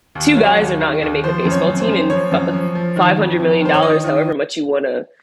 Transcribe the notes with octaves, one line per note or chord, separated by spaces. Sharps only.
D#2
F#3 C#5
D#2
D#3
D#2
F3 C5
F#2
C#5
F#2
C5
F#2
F3 C#5
F#2
F3
F3
D#3
F2
F2
D#3 C5
C#5
D#3 D#5
D#3